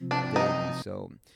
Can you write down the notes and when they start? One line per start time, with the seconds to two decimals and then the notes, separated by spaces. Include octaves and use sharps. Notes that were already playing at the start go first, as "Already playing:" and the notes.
Already playing: C3 F3 C4
0.11 D4
0.36 D#4